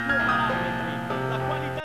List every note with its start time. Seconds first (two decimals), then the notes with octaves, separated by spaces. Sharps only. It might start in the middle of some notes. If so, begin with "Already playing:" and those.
Already playing: A#2 G6 A#6
0.09 F6 G#6
0.19 C2
0.29 D#6 G6
0.50 F3
0.80 C2
1.10 C3
1.40 F2